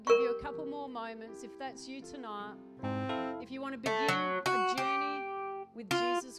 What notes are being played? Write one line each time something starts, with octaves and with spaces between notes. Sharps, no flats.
A#4 C#6
G#2 C4
E4 A4 F5
A3
F#3
F#4
G4
F4